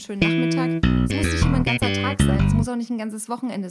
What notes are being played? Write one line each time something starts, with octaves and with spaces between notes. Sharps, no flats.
E3
B1
G2
E2
E1
B2
G2
C#2
G1